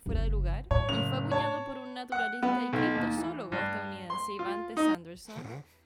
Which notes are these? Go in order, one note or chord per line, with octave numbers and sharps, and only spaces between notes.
G1 C#3
A2 C#5
F#1 F7
C#5 A5
F#5
B3
B1
D#2
E3
G2
C6
F4
D#4